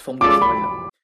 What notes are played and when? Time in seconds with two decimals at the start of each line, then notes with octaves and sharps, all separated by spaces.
0.21 G#3 C#4 F4 A4 D5 D6
0.42 B5